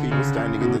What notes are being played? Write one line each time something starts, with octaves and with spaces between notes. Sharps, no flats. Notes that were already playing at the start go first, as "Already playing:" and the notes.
Already playing: D3
C#3
C#3
B2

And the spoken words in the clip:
people standing in the